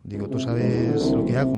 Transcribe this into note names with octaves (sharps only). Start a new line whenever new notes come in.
C#2
C3
A1
G#2
E2
D3
C2
F#1
C3